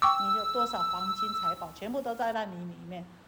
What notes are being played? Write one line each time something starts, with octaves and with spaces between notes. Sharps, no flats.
G5 C#6 D6 E6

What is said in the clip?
你有多少黄金财宝，全部都在烂泥里面。